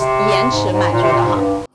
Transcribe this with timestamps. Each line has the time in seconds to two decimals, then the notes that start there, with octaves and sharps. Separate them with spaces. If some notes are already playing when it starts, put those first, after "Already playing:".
Already playing: C3
0.50 G#2
0.71 G#2
0.92 A#2
1.02 C3
1.13 A#2
1.24 G#2
1.34 G2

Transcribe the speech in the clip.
延迟满足的哈，